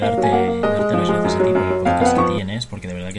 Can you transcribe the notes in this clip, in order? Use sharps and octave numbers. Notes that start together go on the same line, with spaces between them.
A#3 F5
F#3
G#5
A#3 F#5
A#3
G#3 D#5
G#3
F3
G#3
F#2
F#3
F#2
F#3
F2 F5
B3 F5
F#5
F3 C#6